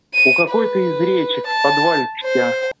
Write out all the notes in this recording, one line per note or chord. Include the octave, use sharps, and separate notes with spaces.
D#7
B4
A5
C5